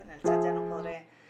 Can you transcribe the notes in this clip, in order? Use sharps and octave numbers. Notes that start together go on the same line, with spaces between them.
F3 G#4 E5